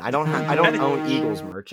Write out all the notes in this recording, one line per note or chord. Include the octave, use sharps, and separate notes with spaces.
D#3